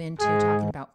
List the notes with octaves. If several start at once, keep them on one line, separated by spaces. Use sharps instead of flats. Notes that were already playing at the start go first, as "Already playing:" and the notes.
G#2 G#3 G#4